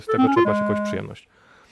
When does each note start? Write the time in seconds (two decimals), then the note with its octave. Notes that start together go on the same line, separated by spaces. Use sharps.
0.09 A4
0.18 C4
0.27 C#4
0.36 F4
0.45 G#3